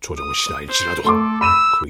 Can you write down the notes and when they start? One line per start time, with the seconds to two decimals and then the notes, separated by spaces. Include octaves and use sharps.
0.18 D#6
0.69 C5
1.04 A3 A4 C6 D6
1.41 B5 E6 D#7 E7